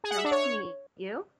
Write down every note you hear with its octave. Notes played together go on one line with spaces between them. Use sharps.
G#4
F#5
E5
D4
C#5